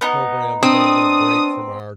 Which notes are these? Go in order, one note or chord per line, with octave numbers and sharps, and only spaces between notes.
B3 D#4
C4 D4 D#6